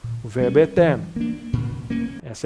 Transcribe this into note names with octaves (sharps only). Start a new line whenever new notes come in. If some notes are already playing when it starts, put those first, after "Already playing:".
A#2
G3 C#4
E3
A#3 D4
A#2
A#3 C#4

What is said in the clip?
O verbo é eterno. Essa